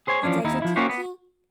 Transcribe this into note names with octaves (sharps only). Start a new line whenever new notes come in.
G#4 C5 C#5 G#5
E3 F3 G#3 C#4 D4
D#2 D#4 E4
F3 E4
A#3 C#4 D#4 F#4 G4 C5
B3